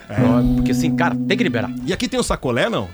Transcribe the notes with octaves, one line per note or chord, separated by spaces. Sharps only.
C3 B3